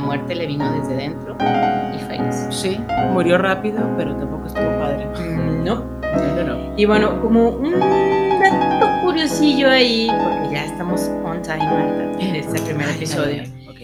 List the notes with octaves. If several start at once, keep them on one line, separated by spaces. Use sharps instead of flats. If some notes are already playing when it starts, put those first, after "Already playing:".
Already playing: B2 G#3 C#4 B5
B2 G#3 C#4 A#5
B2 G#3 C#4 G5
F#5
F5
F#5
B2 G#3 C#4
F5
B2 G#3 C4 F#5
B2 G#3 C4
B2 G#3 C4 D#5
B2 G#3 C4
D#5
C#3 F#3 B3 D#4 E5
C#3 F#3 B3 D#4
C#3 F#3 B3 D#4
G#5
A5
A5
G#5
C#3 F#3 B3 D#4 A5
G#5
G5
G#5
E3 G#3 B3 D4
E3 G#3 B3 D4 G#5
A5
G#5
E3 G#3 B3 D4
G#5
E3 G#3 B3 D4 G5
A2 E3 G#3